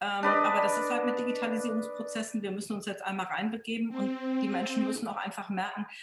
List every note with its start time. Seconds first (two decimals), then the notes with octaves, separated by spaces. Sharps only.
0.23 D4 B4 D5 D#5
3.89 C4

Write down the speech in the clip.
Ähm, aber das ist halt mit Digitalisierungsprozessen, wir müssen uns jetzt einmal reinbegeben und die Menschen müssen auch einfach merken,